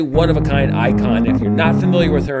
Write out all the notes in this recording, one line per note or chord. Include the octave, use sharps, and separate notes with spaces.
A#1 D#3
G#2 D#3
A#1 G#3
A#3
G#2 C4
A#3
G#3
C#3 G#3
F#3
F#1 F3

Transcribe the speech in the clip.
one of a kind icon. If you're not familiar with her